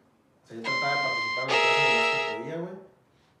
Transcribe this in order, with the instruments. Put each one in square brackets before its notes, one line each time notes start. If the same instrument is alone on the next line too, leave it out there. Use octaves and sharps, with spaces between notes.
[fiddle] C6
[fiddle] G#4 E6 [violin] A#4 E5